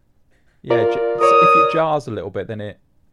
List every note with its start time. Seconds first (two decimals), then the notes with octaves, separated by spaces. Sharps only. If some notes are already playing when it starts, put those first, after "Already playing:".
0.70 F4 A#4 D5
1.21 A#4 C#5 D5 D#6